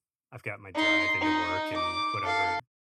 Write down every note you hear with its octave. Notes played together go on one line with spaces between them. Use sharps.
D#4 C6
D#4
D6
A4 F5